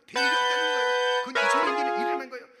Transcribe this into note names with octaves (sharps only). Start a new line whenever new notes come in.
B4 F#5 A5 G6
A#4 B4 C#5 E5 G#5
F4 G#4